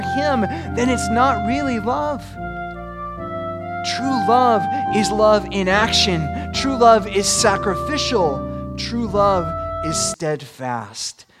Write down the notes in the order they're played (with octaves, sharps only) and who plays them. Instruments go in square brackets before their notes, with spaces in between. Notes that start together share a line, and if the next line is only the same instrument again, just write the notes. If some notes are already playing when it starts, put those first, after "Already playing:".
Already playing: [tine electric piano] F2 C3 F3 [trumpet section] G5
[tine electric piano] E2 C3 G3 D4 [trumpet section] F5
[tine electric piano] A1 G2 D3
[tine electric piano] A#1 A#2 F3 [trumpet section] F5
[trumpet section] D5
[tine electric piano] G2 F3 C4 [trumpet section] E5
[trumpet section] F5
[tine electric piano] G2 D3 A3 [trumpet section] G5
[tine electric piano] C2 A#2 G3 D4 F4
[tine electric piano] E2 E3 G3 [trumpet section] F5
[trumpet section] F5
[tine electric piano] A#1 A2 G3 [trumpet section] E5
[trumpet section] D5
[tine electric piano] D2 C3 E3 A#3 F4
D2 C3 G3 D4
[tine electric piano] G1 F2 D3 [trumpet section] E5
[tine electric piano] A#2 G3 A#3